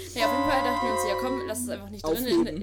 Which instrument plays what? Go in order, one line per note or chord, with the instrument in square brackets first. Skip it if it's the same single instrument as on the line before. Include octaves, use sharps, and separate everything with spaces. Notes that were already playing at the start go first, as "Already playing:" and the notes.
[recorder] D4 [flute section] D#4 F5 C6 [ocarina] C#5 [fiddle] B5
[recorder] F#4 [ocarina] C5